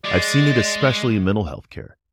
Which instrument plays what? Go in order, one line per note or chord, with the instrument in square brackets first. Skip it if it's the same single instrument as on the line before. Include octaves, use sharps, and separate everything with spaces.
[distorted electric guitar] G#3 [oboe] D5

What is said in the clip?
I've seen it especially in mental health care.